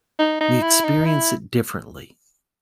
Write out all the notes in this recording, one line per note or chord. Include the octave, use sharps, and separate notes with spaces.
D#4
D#4
E4
D#4
E4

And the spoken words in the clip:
we experience it differently.